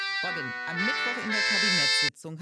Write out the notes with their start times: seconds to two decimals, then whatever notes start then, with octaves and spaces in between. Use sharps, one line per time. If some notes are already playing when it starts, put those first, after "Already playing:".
Already playing: G4
0.22 B3 F#4
0.75 G3 D4 F#4 A4
1.28 A3 C4 E4 A4 C5